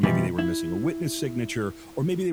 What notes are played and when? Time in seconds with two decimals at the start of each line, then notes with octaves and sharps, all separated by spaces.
0.03 B2 E3 F3 G3
0.39 E4